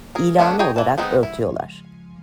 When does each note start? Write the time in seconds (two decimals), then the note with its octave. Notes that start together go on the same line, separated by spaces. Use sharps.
0.15 G#4 A#4
0.39 A3 B3 C#4 D4
0.59 G#4 C#5 D#5 G5 A#5
0.76 E3 A5
0.98 G#3 B3 C4 D#4
1.23 E4